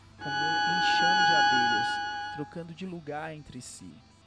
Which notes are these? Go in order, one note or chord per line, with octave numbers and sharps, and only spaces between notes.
G#5 F#6